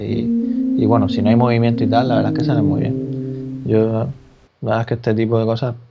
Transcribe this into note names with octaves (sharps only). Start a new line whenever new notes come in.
A#3
C4
A#3
A#3
C4
D#3
D3
C3
C3